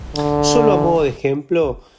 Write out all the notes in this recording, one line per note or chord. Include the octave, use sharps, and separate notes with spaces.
D3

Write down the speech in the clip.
Solo a modo de ejemplo,